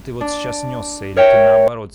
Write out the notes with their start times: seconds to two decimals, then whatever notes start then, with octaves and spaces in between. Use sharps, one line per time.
0.21 D4
1.16 A#4 C#5 E5 G5